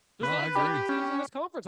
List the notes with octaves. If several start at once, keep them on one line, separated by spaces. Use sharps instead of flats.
B4
G4
C#4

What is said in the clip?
there's No, not I a ton of good teams in this conference.